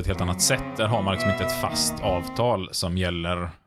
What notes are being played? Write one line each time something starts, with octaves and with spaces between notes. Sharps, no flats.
F2 F#3
C#3 C4
A#2 E3
B2 E5
D#3 A#3
C4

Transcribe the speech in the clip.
ett helt annat sätt. Där har man liksom inte ett fast avtal som gäller